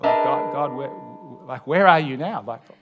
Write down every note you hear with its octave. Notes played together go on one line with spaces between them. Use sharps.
D4 G#4 A#4 B4 D#5 E5